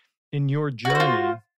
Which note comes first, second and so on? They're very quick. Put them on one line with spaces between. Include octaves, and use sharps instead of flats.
F#4 B4 C5 F4